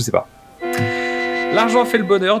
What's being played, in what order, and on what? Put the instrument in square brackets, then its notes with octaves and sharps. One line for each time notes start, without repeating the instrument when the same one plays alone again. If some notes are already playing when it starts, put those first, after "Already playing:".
[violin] B3 B6 [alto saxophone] F4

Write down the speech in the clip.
sais pas. L'argent fait le bonheur